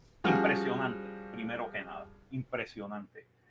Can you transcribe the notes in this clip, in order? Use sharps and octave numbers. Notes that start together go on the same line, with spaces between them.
F3 G3 C#4 F#4 G#4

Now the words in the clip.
impresionante, primero que nada impresionante.